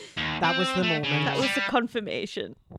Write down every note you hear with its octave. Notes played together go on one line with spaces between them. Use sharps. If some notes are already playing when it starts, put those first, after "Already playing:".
D#2
C4
A3
C#3
G3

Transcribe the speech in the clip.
that was the moment. that was the confirmation.